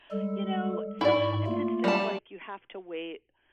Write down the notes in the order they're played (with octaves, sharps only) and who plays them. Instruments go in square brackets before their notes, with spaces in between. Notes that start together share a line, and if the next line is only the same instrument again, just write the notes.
[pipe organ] G3 G#3 A4
[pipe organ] G#2 C#6 [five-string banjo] E4 D5
[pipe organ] A3 A#3 F4
[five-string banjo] G3 A5